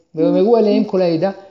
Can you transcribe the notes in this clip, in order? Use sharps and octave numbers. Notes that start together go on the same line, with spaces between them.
D4
C4